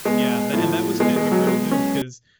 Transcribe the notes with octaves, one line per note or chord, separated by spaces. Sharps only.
B2 G#3
A2 F3
B2 G#3
G#3
F#3
B2 G#3
C#4